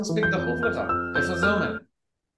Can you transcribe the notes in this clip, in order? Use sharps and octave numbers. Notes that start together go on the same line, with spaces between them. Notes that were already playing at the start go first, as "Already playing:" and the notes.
E3
G6
F2
F2 F6
F2 E6
F2 G6
A3 F6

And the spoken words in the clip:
מספיק דחוף לך, איפה זה עומד?